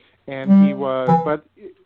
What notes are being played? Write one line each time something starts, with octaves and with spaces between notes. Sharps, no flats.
G3
E3